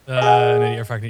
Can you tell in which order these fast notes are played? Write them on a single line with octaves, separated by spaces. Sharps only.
D#5 G#4 F#5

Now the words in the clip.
eh, nee, die ervaar ik niet.